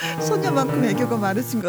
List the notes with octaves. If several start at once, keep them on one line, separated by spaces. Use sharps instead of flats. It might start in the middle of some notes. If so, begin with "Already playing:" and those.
Already playing: E3
D#3
C#3
D3
A#2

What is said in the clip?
소녀만큼 애교가 많으신 것